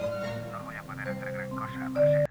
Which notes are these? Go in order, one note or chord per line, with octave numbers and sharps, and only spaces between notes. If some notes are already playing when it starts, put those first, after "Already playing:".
Already playing: D5
G3
D#3
C4
C3
G3 C5
C3
C4
C4
D3 D5